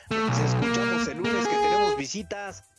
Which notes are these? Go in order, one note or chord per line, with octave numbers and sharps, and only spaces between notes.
A3
B1
A#3
A#3
G#4